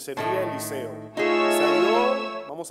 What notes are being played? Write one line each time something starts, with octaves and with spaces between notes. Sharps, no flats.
A2 D#3 A3
A3 D#4 F4 G#4 C#5 E6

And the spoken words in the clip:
servía a Eliseo. Salió, vamos